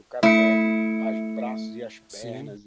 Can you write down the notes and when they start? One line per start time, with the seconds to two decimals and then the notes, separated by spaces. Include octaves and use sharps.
0.23 A3 E4 C#7